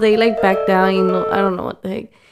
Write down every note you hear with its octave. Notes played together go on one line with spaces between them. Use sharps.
F5
E5
A#4 D#5
A4 D5
A4
A4
D#5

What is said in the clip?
They like back down y no, I don't know what the heck.